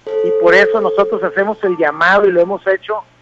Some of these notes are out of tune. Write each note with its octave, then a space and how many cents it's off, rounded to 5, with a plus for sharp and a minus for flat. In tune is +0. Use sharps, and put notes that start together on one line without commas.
A4 -5 C5 +40
A5 +25 D6 +0